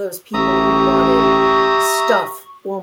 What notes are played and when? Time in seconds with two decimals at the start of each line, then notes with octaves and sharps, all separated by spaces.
0.34 A1 G4 E5 A#5 C#6 D#6